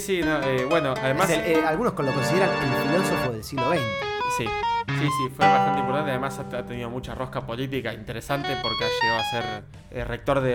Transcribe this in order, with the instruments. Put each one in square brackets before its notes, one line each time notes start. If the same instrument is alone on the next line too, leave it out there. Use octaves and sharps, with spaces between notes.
[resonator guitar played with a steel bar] D#4
G3
C#5
D#5
A3
E3
A3
D#4
[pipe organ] D3 G3 A#3 D4 C#5 A5
[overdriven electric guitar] E4
C#5
G#4
B4
G#4
A#4
C#3
C6
[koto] G3 B4
[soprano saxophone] F4
F#4
C#6
B4
A#5
G#5
F#4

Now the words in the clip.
sí, no, eh, bueno, además... el- eh, algunos lo consideran el filósofo del siglo XX. Sí, sí, sí, fue bastante importante. Además, ha tenido mucha rosca política interesante porque ha llegado a ser eh, rector de